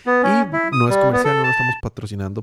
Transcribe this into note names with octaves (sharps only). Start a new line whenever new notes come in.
B3
C#4
E4
D#6
G3
B3
A4
A5